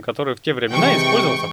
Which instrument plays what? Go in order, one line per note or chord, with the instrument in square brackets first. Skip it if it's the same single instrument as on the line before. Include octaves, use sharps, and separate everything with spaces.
[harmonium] C3 [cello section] E3 G#3 [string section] G5 C#6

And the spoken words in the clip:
который в те времена использовался в